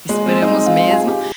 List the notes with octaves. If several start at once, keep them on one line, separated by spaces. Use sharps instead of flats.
G#3
C4
D#4
F4
G#4
G4